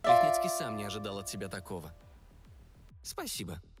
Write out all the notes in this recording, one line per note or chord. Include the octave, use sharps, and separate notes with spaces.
F4 D5 E5